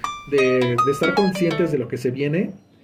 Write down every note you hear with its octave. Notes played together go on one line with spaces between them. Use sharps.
D6
D#5
E4
D#6
C#4
G#5
D5
A3